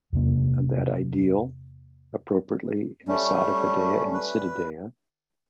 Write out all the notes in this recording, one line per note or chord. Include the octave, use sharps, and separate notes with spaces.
E2 C3 A#3
G3 A3 C#4
B4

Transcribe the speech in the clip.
that ideal appropriately in the sadhaka deha and the siddha